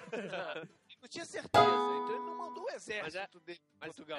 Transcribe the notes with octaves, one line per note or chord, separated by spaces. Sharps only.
B3 G#4 F5